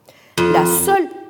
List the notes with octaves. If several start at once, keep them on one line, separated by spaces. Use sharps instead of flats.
F2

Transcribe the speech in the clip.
la seule